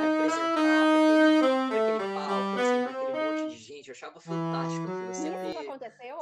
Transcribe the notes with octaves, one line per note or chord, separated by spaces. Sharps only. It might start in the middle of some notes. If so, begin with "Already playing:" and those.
Already playing: D#4
E4
D#4
C4
A3
G3
G3
B3
C4
D#4
E3
F#3